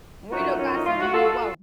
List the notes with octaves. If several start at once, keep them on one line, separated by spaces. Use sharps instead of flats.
F#2 F3 A3 D#4 F#4
C#4
D#4
F4
F#4
F4 A4